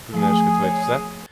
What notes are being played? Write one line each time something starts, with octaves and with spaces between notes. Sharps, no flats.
F3 A3 G#4
C#5